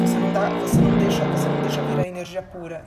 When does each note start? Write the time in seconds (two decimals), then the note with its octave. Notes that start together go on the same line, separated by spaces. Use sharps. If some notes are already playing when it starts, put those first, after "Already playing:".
Already playing: F3 A#3 D4
0.74 D3 F3 A#3